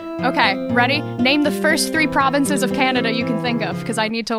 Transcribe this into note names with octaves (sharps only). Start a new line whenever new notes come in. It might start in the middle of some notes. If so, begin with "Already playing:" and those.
Already playing: E4
F3
C4
A#2
F4
F4
G3
C4
E3
E3
G3
C4
E3
E3
C#3
F3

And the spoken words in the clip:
Okay, ready? Name the first three provinces of Canada you can think of, because I need to